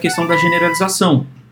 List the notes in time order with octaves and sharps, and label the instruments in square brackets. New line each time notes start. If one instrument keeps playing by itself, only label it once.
[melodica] F#5
A5
D6
B5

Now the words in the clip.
questão da generalização,